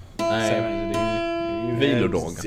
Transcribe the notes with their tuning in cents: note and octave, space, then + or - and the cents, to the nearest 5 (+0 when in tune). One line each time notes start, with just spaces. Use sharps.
E4 +30
E4 +40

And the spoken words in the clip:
Nej, Säg nej. precis, det är ju, det är ju vilodagar.